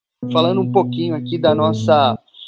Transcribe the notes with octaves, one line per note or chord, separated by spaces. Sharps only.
B2 B3
A2 A3